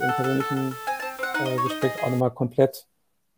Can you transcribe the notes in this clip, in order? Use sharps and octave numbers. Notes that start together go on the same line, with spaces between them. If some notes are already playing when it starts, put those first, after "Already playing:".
Already playing: F#5
A4
A4
A4
A4
A4
C4 G#5
C4 A5
C4 F#5
D#4 F#5
D#5
D#4
C#5
D#4 D#5
G#4 D#5
G#4